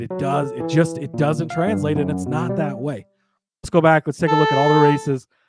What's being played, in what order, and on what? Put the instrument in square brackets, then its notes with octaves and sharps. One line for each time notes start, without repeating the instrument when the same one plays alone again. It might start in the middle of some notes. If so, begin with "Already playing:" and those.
[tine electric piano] F#3
A4
E3
A#2
F5
G2
F#2
B2
G3
[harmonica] A4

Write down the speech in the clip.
It does. It just it doesn't translate, and it's not that way. Let's go back. Let's take a look at all the races